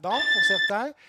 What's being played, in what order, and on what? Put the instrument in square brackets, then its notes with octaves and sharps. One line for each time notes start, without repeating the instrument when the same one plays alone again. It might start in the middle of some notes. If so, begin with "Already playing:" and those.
[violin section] A6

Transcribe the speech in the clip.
Donc, pour certains,